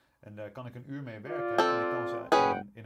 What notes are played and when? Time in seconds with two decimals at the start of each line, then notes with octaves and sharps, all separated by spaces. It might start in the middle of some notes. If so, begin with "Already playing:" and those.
1.27 F4 D5
1.58 C4 A4
2.32 F#1 C#4 G#4 B4 F#5 G5